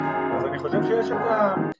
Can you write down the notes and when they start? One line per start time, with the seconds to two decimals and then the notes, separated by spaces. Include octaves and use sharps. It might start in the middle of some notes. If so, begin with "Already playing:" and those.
Already playing: F#2 D#3 G#4
0.30 F#1 F4
0.72 F#2 D#3 F#4
1.12 G#1 G#4
1.57 D#3